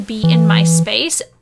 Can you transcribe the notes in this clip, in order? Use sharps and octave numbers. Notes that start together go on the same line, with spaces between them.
E3